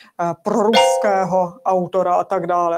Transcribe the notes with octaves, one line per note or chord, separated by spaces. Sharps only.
B4 C5 F5 G5 A#5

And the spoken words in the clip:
eh, pro ruského autora a tak dále.